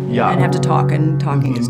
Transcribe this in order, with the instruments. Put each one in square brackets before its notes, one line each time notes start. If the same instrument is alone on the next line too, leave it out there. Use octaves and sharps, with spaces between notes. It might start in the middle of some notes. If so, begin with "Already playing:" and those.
Already playing: [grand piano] C#3 F#3
C#3 F#3 B3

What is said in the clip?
Yeah. And have to talk, and talking is mm-hmm.